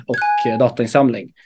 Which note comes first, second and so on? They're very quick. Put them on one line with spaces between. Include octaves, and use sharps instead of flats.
G#6 F#6 G#5